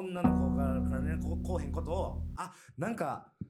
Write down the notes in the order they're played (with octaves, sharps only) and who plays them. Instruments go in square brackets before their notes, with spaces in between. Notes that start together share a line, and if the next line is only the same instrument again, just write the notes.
[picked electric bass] E1 D#2 F#3 B3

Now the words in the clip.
女の子からからね、こうこうへんことを、あ、なんか、